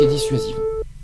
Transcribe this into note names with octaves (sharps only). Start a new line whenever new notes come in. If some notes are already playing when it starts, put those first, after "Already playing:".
Already playing: A4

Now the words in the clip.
et dissuasive.